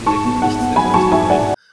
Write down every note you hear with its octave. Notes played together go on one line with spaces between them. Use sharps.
G#2 A5 C#6
B3
G#2 F#5 A5
B3
F#3 G#5 B5
F#3 A5 C#6
G#2 E5 G#5
G#2 D5 F#5